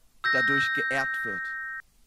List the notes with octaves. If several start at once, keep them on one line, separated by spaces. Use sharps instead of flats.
E6 G6 A#6